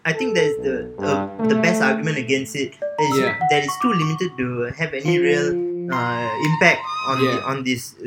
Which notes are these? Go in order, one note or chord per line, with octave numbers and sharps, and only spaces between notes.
A4
B1
G2
A3
D5
A#5
E6
B6
F#5
A#6
C#6
D6
C#6
F3 F4
A#5 C6
D#6